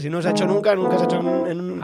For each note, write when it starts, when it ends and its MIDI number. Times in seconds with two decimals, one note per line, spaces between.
0.24 0.60 51
0.24 0.60 56
0.81 1.18 50
0.81 1.18 52
0.81 1.18 53
0.81 1.18 57
0.81 1.18 59
1.22 1.44 60
1.22 1.44 64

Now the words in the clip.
Si no se ha hecho nunca, nunca se ha hecho en, un...